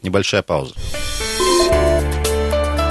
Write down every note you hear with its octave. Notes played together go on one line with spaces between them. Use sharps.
F#4
F4
E5